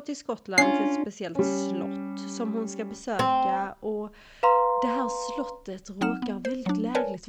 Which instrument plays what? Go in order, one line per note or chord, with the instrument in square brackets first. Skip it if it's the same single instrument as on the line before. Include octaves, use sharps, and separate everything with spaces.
[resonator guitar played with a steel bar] C#4 F4 [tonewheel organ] D4 [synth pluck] C7
[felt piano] G3 C#4
[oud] C4
[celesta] B4 F5 A#5 C6
[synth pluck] F#3 C4 D#4 F#5 F6 E7
B3
C5
F#3 D4
A#4 B4 C#5 D5 G#5 A5